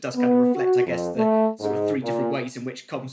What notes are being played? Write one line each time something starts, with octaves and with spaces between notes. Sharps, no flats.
B3
F#4
F2
A3
G#2
A#2